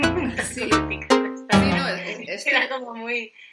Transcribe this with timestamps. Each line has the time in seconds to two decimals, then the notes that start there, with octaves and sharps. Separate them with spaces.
0.02 A#1 F2 E4 F#6
0.71 D2 D#4 D6 E6 F#6
1.10 C4 G#4 A#4 C6
1.52 D#2 G#2 D#3 G3 G#5
1.72 F3